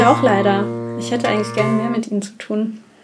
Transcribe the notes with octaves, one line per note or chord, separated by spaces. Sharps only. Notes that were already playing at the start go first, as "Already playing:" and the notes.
Already playing: A#2
A#2
C3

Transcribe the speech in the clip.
ich auch leider. Ich hätte eigentlich gern mehr mit ihnen zu tun.